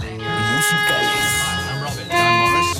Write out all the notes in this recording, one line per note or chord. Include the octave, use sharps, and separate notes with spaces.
G#4
F4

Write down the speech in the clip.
musicales I'm Robin. I'm Morris.